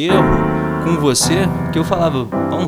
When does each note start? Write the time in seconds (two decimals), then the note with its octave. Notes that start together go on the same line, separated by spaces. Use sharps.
0.09 D#2 D#3 F#3 A3 C4
1.20 F#1 E2 C3
2.32 G2 E3 G3 C4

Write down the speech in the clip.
erro com você, que eu falava, bom,